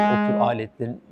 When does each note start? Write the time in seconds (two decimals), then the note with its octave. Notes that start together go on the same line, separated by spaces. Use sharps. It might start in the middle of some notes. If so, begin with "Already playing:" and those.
Already playing: G#3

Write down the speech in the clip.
o tür aletlerin